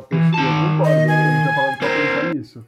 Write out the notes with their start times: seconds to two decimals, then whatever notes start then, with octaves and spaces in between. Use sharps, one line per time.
0.12 E3
0.34 D#3 A5
0.84 D#5
1.08 G#5
1.82 C#4 A#4 C5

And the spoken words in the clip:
pessoa. E eu concordo, eu não tinha parado pra pensar nisso.